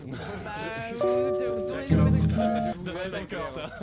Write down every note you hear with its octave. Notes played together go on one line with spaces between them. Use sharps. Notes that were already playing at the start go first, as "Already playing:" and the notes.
F#4 D5
E2 A#2 D#3 E3 G#3
A3 D#5 F5